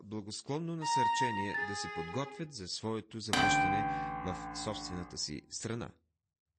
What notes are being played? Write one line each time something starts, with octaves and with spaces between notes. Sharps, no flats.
A#5
G#4 A6
A1 D3 G5 F#7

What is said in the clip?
благосклонно насърчение да се подготвят за своето завръщане в собствената си страна.